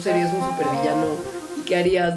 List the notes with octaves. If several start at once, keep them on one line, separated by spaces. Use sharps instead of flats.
G#3 G5
C4
C4
D5
A#3 C5
F4
G4
F4
D#4
F4
D#4
F4